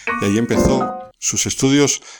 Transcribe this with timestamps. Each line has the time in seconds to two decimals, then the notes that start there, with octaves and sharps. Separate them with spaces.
0.07 C#6 D6 F#6 A#6 C#7 D#7
0.54 G3 A3 B3 D4 F4 C5
0.81 C5 F#5 D#6